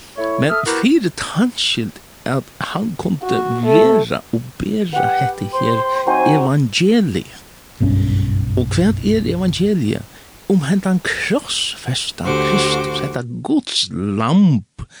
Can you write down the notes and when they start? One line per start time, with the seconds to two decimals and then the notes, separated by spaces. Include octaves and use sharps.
0.17 A3 E4 C#5
0.49 A4 E5 D#6 F6
0.66 B3 E4 F#4 G4 A#4
3.24 F#4
3.66 A3
4.93 G4 B4 F#5
5.52 C5 C6
6.07 F#3 C4 D#4 G#5
7.80 F#1 B1 G2 C#4
12.23 D2 D3 F#4 G4 C5 D6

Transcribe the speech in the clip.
Men fyrir tanskilt at han kunne vera og bera hette her evangeliet. Og hva er evangeliet? Om hentan krossfesta Kristus, hetta Guds lamp,